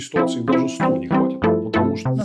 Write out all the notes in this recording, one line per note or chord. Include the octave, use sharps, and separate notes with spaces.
F3 C4 E4
F3 C4 E4
E3 G3 C4
E3 G3 C4
G2 F3 A3 E4 A4
G2 F3 A3 E4 A4
C3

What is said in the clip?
ситуации даже 100 не хватит, потому что... Но